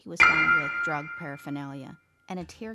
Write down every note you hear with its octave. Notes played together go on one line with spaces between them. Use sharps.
F6 C7 D7